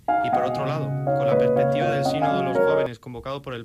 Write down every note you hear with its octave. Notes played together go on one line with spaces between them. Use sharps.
D#4 F5 G#5
B2 D#5 F#5
C#3
C#3
D#4 C#5 F5
C#5
A#2 B4 D#5
C#3 C#5 F5
F4 C#5 F5
C#4 D#5 F#5
F5 G#5
F#3
F#3 A#4 C#5
D#5